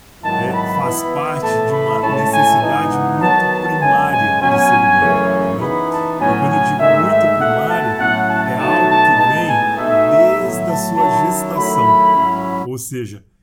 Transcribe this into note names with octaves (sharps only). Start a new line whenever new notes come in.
G#2 D#3 F#3 B3 E4 A5
B5
E3 B3 E4
A2 E3 A3 A5
B5
A2 G#3 C#4 E4 A5
G#5
G#2 E3 B3 D#4
F#5
D#3 F#3 B3 A5
A5
F#2 C#3 G#3 G#5
G#5
B2 F#3 C#4 G#5
F#2 C#3 E3 A3 C#4
E3 B3 D#4 B5
A5
A2 F#3 C#4 G#5
G#5
G#2 D#3 A3 D#4 E5
E5
B2 A3 E4 F#5
A5
A2 F#3 C#4 E4 F#5
A5
B2 F#3 A3 D#4 A5
A5
A2 G#3 B3 D#4 A5
G#5
B2 A3 D#4 E5
A2 F#3 A3
A5
D#3 F#3 C#4 E4 A5
D#3 F#3 A3 E4 B5
G#2 F#3 C#4 E4